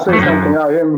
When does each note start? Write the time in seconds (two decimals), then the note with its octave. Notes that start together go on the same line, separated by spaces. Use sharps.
0.08 F2
0.13 A3
0.18 F#2
0.23 D3
0.28 F#2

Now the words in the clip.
say something? Can y'all hear